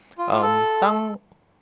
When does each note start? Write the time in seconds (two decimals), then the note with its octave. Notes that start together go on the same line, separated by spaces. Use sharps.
0.19 F4
0.30 F4
0.42 A4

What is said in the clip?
嗯，当